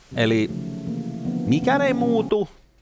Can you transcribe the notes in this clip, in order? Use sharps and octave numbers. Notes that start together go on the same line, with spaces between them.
C3 D#3 F#3
C#3 F3 A3
C3 E3 A3 A#3
D3 F3 A#3 B3
C3 E3 A3 C4
C#4
C#4
B2 G3 A#3 C#4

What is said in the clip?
Eli mikään ei muutu,